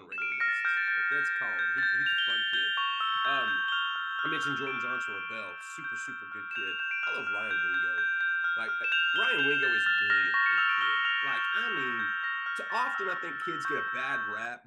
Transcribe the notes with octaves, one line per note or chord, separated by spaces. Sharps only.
E7
F6 D7
C#7
F6 A#6
A6
A#6
F6 G6
A6
G6 A6
G6
G6
G6
A6
G6
A6
G6 F7
G7
G6 G7
G6 G7
C#6 F7
E6
G6
G6
G7
F6 F7
F6
F6
F6
E7
G6 D7
G6
F6
F6
G6
G6
F6
F6
E7
G6 F7
F7
G6 E7
D7
F6 F7
F6
G6
G6
G6
G6
F6
F6
E7
G6 F7
G6 G7
G6 F7
E7
G6 A6
A6
F6 A6
A6
F6 A#6
C#6 A#6
C#7
E6 F7
D7
F6 G7
F6 F7
G6 E7
G6
G6
G6
F6 A#6
F6 G6
C#6 A6
E6
C#6
E6
C#6 G6
E6
G6